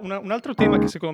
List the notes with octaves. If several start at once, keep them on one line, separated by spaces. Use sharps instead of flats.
D#2 C#3 G#3 D#4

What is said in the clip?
una, un altro tema che secondo